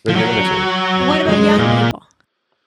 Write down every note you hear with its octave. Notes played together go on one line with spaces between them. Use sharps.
F3
F#3
G#3
A#2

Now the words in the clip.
They're giving it to them. What about young there. people?